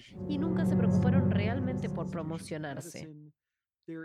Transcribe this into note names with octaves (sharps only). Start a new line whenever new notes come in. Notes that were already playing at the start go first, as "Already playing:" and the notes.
G1 D2 G2 A#2 F3 F#3